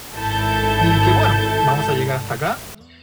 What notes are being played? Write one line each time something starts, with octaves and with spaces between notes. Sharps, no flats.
G#1 E4 A4 A5 G6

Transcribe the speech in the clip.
Y que bueno, vamos a llegar hasta acá